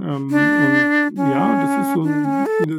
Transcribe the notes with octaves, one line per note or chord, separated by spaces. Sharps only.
D4
C#4
D4
C#4
A4